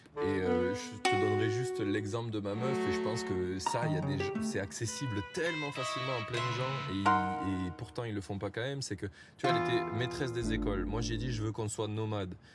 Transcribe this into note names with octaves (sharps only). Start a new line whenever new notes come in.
D3
B3
F#4
F#3 A3 F#4
A#5
D#3
C#3
G4
A3
B4
C5 B5
E4 D#5 E5 C#6
A2 C#3 B4 E5 C6
D#4 A#4 F#5 C6
E2 F4
G1 A3 D4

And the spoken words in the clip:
Et euh, je te donnerai juste l'exemple de ma meuf et je pense que ça il y a des c'est accessible tellement facilement à plein de gens et, et pourtant ils le font pas quand même. C'est que tu vois elle était maîtresse des écoles. Moi j'ai dit je veux qu'on soit nomade.